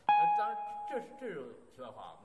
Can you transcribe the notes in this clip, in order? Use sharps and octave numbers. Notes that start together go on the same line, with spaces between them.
G#5